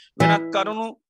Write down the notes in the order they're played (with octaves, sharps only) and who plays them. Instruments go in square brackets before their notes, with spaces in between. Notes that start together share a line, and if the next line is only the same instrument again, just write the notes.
[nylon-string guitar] E3